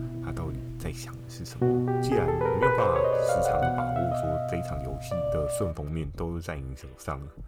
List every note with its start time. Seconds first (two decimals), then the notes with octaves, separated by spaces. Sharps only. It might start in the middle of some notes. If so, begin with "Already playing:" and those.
Already playing: B2 E4
1.62 B2 F#4
1.88 G4
2.12 G#4
2.28 A4
2.41 B4
2.45 A#4
2.62 B4
2.79 C5
2.96 C#5
3.04 D#5
3.13 D5
3.29 F5
3.45 F#5
3.62 B2 F#5
3.79 F5
3.96 E5
4.12 D#5
5.11 D5